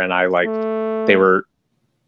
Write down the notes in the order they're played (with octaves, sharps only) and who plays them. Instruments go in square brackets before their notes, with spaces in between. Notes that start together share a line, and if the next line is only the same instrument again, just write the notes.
[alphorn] A3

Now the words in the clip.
and I like they were